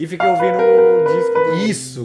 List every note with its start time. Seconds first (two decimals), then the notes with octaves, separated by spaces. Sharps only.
0.20 F5
0.40 B4
0.59 A#4
0.78 A#4
1.06 B4
1.35 B4